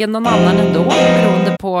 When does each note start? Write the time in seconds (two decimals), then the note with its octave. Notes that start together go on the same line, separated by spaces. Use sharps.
0.25 F2 G#2 C3
0.90 F3 G#3 B3 C4 D#4